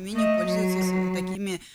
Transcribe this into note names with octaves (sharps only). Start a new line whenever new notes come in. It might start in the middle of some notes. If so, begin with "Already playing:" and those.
A3 D#5
F#3